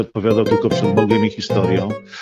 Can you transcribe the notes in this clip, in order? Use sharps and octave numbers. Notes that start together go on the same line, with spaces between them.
C5
C5
A#4
C3 F3 C5
A#4
G#4
A#4
A#2 F3 C5
A#4
C5
C#5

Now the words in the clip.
odpowiadał tylko przed Bogiem i historią.